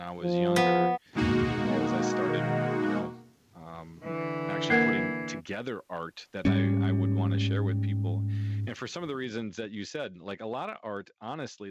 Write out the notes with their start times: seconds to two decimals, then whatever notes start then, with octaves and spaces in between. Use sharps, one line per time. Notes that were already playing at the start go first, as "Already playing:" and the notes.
0.23 F3
0.56 B3
1.15 B2 D#3 G#3 A#3 D#4 F#4
4.01 D3 E3
4.70 A#3 A#4 F#5 G#6 C7
6.45 G#2 G3 C#4